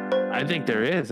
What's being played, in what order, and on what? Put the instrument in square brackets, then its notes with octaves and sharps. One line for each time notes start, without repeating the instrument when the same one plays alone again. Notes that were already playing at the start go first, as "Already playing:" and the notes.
Already playing: [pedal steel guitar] G3 B3 D4 F4
[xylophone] C5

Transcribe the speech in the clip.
I think there is.